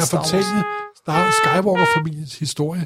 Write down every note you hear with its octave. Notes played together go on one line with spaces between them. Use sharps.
G#4
A4
A#4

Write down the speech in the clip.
at Star Wars. fortælle Star, Skywalker-familiens historie.